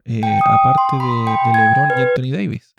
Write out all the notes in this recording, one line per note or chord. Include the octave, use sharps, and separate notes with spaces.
G5
D#6
C6
B5
G5
G#6
B4